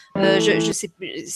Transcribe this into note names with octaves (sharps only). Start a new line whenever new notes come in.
G3
E3 A3
E3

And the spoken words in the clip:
je, je sais,